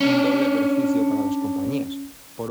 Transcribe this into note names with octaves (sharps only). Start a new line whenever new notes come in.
C#4 D4